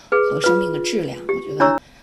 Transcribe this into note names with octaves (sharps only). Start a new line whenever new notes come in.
G#4 B4
F4 B4
G4
D4 E4 C#5 A#5 C#6 E6